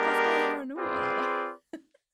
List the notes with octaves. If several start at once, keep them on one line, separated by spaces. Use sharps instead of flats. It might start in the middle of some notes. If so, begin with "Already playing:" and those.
Already playing: G#3 B3 D4 G4 A#4
C4 F4 G#4 B4 D5